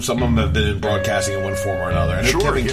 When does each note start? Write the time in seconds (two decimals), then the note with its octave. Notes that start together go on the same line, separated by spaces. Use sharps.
0.18 D#2 C#3
0.83 G2 C#5
1.91 G1 F2 D#3
2.20 G#1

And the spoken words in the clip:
Some of them have been in broadcasting in one form or another. I know Sure, Kevin yeah.